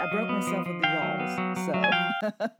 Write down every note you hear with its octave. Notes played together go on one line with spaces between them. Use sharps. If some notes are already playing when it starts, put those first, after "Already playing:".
Already playing: D#5 F5
F#3
B3
F3
F3
D#3 F5 G5
F#3
B3
F#3
F#3
F#3
G#5
F3 F5 G5